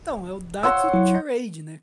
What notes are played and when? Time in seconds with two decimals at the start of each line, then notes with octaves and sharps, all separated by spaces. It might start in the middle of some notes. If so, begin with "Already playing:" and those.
0.63 C#5 F#5 C6 E6
0.93 F#3 E4